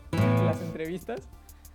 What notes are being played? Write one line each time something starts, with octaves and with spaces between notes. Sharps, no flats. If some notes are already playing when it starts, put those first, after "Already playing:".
A2 E3 B3